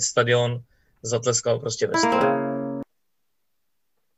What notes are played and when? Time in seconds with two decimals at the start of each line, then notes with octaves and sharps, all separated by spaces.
1.94 E4
2.03 A#3
2.12 C4
2.21 C#3